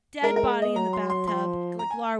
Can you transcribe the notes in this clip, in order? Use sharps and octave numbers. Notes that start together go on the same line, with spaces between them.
G#3 A#4
A#4
D#5
F#3 A#5
C6
C6
F3 C6
A#5
G#5